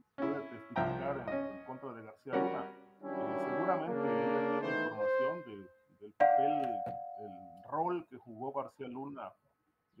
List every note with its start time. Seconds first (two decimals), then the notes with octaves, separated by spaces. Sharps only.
0.18 C#4 E4
0.76 C2 F3 E5 G5 A#5
1.28 C#4 D#5
2.33 G3 C#4 F#4 A#4 F#5
3.02 D#3 F#3 G3 C#4 D4 E4
3.88 C#3 A#3 D4
4.61 D#3 E3 A3 B3 D#4 C5
4.98 C5
6.20 D5 F5 F#5